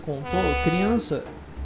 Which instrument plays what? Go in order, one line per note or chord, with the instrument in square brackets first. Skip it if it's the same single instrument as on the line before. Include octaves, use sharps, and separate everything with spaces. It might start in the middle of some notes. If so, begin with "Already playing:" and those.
[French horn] B3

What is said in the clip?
contou, criança,